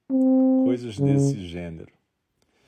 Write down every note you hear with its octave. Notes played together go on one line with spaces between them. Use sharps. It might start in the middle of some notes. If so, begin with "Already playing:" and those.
C4
C#3